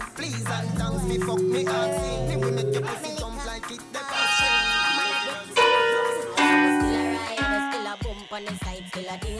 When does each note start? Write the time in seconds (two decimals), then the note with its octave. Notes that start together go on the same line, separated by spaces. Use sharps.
0.21 A#2
0.46 E3
0.66 F#3
0.93 F#4
1.23 F#4
1.66 E5
2.07 C3
2.33 G4
2.59 G#4
4.13 G#5 A#5 D#6 F6 G6
5.56 A#4 B4 D5
6.37 D4 F#4 B4 G5
7.37 C#4